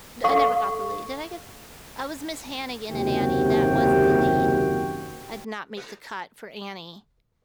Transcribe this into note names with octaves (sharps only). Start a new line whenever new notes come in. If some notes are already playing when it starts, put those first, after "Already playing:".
A4 F5 C#6
F#1 D#2 C3 F#4 G5